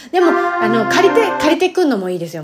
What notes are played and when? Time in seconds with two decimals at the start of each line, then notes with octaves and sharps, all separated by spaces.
0.19 F4 G4
0.62 C3
0.98 A#4
1.05 D4 C5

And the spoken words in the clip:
でも、あの、借りて、借りてくんのもいいですよ。